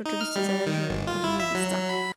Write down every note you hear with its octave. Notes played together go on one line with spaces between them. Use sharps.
D#4
F6
G3
G3
D#3
G1
F4
E4
E5
F#3
F#3
B5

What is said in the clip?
oczywiście zależy od miejsca, w